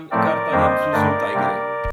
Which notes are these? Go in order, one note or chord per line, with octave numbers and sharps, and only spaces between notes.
A2 F3 A3 C4 A#4 D5
F2 D#3 G3 A#3 D4 C5 D#5
G2 D3 A3 D4 A#4 D5
C3 G3 A#3 D4